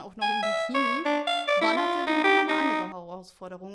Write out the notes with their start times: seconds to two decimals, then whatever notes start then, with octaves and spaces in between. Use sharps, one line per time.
0.21 G#5
0.43 E5
0.75 C#5
1.05 D4
1.27 F5
1.48 D5
1.62 E4
1.77 F4
2.07 D#4
2.24 G4
2.49 D#4